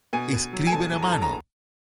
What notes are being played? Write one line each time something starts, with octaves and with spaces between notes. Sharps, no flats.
B2 G#5
B2
F#3
G#5
B2 A5
E2
A#5
E2 A5
A#5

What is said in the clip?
escriben a mano.